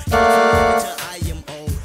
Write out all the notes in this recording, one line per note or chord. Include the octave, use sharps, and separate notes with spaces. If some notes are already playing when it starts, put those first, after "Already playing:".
A3 A#3 D5 F5 F#5